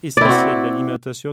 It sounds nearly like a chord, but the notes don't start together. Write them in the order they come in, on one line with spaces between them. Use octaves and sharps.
D5 E4 C4 F#4